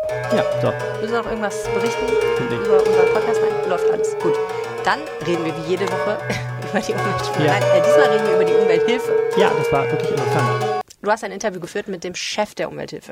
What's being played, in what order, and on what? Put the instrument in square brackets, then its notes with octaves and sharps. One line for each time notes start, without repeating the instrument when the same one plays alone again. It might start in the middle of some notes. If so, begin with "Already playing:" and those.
Already playing: [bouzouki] D#5
B2
F#3
D#5
F#3 D5
B2
B2
G#3 B4
G#3
A#2
A#2
G#3
G#3
A#2 A#4
A#2 G#4
A#4
G#3
G#3 A#4
A#2
A#2
F3
D3
G#3
G#4
D3 A#4
F3
G#4
D3
G#3 G#4
D3
F3
D3
G#3
D3
F#3 B4
F#3
A#2
A#2
F#3
F#3
A#2
A#2
F#3
F#3
A#2
A#2
F#3 D5
F#3
B2
B2
F#3
F#3
B2
B2
F#4
F#3
F#3 G#4
B2 G#4
B2 B4
F#3 D5
F#3
D5
D3
D3 D5
F#3
D#5
F#3
D3 A#4
D3
F#3
F#3
D3
D3
G#3 A#4
B4
G#3 A#4
B2
B2
G#3
G#3
B2 G#4
B2 G#4
F#4
G#3
G#3 F#4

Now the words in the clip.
Ja, so. Müssen wir noch irgendwas berichten? Ich finde nicht. Über unseren Podcast? Nein, läuft alles. Gut. Dann reden wir wie jede Woche über die Umweltspur. Ja. Nein, äh, diesmal reden wir über die Umwelthilfe. Ja, das war wirklich interessant. Du hast ein Interview geführt mit dem Chef der Umwelthilfe.